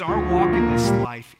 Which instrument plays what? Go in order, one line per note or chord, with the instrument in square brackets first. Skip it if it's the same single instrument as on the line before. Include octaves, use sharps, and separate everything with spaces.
[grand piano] D2 [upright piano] F4
[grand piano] F3 [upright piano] F#4
[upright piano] F4
[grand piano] D2
A#3
A#2
G3